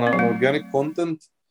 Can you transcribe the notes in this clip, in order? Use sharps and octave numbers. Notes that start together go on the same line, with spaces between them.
C4
F#3
A3